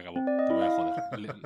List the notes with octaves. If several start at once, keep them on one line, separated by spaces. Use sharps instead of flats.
C4
D5
D#5
E4
F5